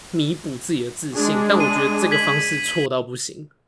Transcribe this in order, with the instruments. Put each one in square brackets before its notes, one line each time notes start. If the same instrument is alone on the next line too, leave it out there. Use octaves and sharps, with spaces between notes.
[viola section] G#3 D4 G#4
[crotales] D#7
G#6 B6 F#7